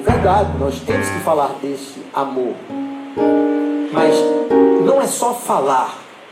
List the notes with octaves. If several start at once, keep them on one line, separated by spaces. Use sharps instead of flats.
E2 D3 A#3 B3
G2
C#4
D4 D#4 G#4 A#4
B3 D4 D#4 A#4 C5 C#5
C#4 E4 F#4 G4 A#4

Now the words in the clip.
Verdade, nós temos que falar desse amor. Mas não é só falar,